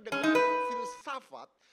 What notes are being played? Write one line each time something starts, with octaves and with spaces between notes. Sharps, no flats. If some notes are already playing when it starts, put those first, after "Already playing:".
C#4
D#4
B4